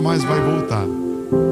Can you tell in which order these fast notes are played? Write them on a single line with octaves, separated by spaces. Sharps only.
G4 F#3 G#3 D#4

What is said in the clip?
mais vai voltar.